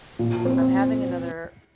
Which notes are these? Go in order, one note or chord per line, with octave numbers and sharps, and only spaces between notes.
A#2
C4